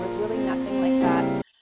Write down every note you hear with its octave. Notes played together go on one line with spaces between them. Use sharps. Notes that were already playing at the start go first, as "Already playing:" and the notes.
Already playing: A#2 F3 A#3 F4 G#4
C4
C4
C#3 G3 A#3 E4 G4